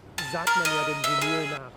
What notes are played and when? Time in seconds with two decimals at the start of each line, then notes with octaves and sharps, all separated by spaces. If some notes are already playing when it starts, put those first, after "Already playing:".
0.18 A5
0.47 A#4
0.65 D#5
1.04 E5
1.22 G#4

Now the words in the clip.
sagt man ja dem Vinyl nach.